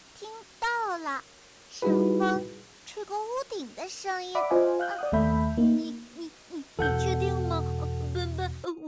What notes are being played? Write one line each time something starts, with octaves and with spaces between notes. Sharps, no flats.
G3 D#4 E4 F#4 G#4 B4
D5 E5 F#5 B5 D6
F4 C5 D#5 F5 G#5
F5 F#6 G6
D5 F#5 D#6
D#2 A3 A4 E5 B5 G6
A#3 D#4
E2 B2 A4 F#5 G6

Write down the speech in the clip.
听到了，是风吹过屋顶的声音。嗯，你你你你确定吗？呃，笨笨，我